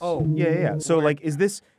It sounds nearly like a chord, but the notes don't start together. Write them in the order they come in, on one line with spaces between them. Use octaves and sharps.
E4 D#3 D3